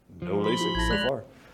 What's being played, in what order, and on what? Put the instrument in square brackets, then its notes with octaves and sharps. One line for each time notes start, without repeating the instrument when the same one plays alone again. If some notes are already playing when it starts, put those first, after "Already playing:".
[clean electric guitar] F3
[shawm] B5 [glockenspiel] C6 G7
[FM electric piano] E4 F#4 G#4
[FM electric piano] A1 E4 A5 [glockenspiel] G#6 A#6
[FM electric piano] G#3 D5 [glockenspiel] F#6 F7 F#7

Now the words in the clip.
No Lasix so far.